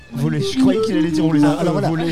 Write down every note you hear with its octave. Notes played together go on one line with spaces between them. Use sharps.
A#3
G4
C4
A4
D#4
D#4
D4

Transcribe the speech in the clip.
Volés. Je croyais qu'il allait dire on les a Ah, alors euh, voilà, volés.